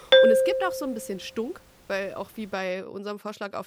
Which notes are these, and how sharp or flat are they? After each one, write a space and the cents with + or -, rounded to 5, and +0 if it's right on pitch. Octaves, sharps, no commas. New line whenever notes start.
C5 +5